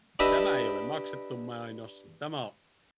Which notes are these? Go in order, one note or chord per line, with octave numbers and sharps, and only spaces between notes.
D4 G4 B4 D#5 E5